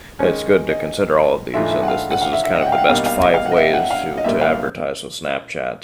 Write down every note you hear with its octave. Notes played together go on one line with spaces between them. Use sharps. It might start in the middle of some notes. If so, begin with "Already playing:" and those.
D#3 G#3 C#4
D#5
G#2 E3 A3 D4 F4 E5
E5
F#5
F5
F#5
F5
E5
E5
D#5
F#5
G5
F5
F#5
B2 G3 A#3 D#4 F5
F5
D#5
F5
F#5
D#5
E5
F#5
F5
D#5
A#2 G3 A#3 E5
F5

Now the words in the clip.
it's good to consider all of these, and this this is kind of the best five ways to to advertise with Snapchat.